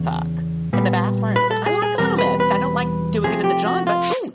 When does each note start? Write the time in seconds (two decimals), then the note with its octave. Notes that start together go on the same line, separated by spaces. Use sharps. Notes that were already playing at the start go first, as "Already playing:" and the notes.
Already playing: E2 C#3 C#4
0.73 A#2 G3 B3
1.36 B4
1.51 A4
1.66 G#4
1.82 G#4
1.98 E2 B2 G3 C4 A#4
2.18 B4
2.40 B4
3.24 C3 F3 A3 C4 G#4
3.44 G4
3.66 F#4
3.87 F4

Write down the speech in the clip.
fuck. In the bathroom. I like a little mist. I don't like doing it in the John, but ooh,